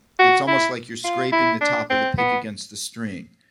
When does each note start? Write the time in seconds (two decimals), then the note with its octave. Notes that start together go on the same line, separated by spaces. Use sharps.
0.19 F#4
0.48 E4
1.04 F4
1.32 E4
1.61 D4
1.90 C4
2.18 B3